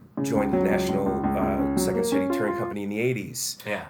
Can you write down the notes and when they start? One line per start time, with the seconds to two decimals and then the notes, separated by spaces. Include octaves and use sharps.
0.17 C#3
0.35 C#2
0.53 F#3
0.70 C#2
0.88 C#2
1.06 C#2
1.24 C#2
1.41 C#2
1.59 C#4
1.77 F#3
1.94 A#3
2.12 C#4
2.30 F4
2.48 F4